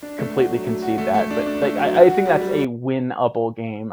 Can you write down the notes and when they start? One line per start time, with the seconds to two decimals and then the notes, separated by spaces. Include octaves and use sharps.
0.02 D4
0.19 A3
0.35 F#4
0.51 F#3
0.67 A3
0.82 F#4
0.98 A3
1.14 A3
1.31 D4
1.46 D4
1.62 A3
1.78 F#3
1.94 F#4
2.10 F#4
2.26 G3
2.42 G3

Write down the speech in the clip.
completely concede that. But like, I, I think that's a win-able game.